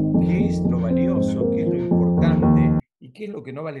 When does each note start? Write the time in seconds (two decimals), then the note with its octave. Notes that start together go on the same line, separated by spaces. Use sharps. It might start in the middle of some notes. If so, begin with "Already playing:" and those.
Already playing: G#1 D#3
0.14 F2
0.40 F2
0.65 F2
0.90 C4
1.15 G#2
1.41 A#3
1.66 F3
1.91 F2
2.17 D#2
2.42 D#2